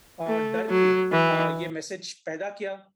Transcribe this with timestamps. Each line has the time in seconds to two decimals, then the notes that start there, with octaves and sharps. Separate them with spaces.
0.27 A3
0.69 F#3
1.11 E3